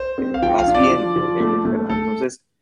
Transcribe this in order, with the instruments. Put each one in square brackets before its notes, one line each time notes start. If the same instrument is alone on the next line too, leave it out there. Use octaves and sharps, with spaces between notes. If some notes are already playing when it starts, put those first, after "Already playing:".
Already playing: [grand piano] C5
[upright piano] C4
[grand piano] F5
[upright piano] F3 [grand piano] G5
[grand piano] F5
[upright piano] D4
[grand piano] D5
[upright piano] F3
F3
A3
A3
[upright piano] A3 [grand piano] A4